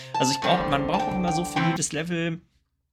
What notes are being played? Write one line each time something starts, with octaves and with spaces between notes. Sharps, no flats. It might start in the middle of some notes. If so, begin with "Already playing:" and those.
Already playing: C3
A5
E2 D3 G3 C4
A5
G5
G5
C3 E3 C4 E4 G5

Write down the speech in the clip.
Also ich brauche, man braucht auch immer so für jedes Level